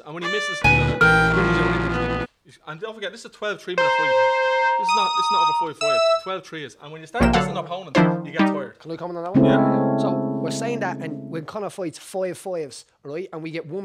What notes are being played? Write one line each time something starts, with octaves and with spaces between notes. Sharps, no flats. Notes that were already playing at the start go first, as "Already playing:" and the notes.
D5
D2 A#2 D3 B4 G#5
A#1 E3 A#4 G5 F6
F3 F#3
B3
C5 A#5
D#6
E5 E6
A#1 C3 A#3 G5 E7
D3 F#3 A4 F5 F#5
D#3 F3 D4 E4 C5
G3 D#4 G4
C#3 G#3 A3 C4 C#4 E4